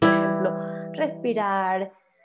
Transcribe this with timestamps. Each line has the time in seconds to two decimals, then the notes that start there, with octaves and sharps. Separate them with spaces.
0.02 E3 G3 E4